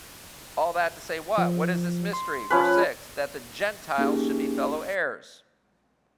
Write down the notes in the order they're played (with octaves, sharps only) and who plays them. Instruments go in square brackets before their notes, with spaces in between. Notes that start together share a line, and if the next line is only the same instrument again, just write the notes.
[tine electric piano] F3
C6
[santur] F3 C#4 B4
[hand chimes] A#3 C#4 D#4 G4 G#4